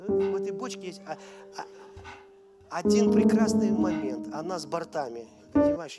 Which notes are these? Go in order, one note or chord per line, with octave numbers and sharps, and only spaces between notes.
G3
G#3
A#3
A3
A3
D#4
D4